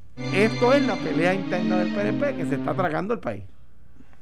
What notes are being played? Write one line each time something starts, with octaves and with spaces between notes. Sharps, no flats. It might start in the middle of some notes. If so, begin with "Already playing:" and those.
C3 B3 D4 D6 C7
D#3 C#4
A3 D#4 D#5
C3